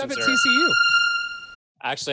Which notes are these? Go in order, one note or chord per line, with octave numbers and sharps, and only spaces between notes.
F6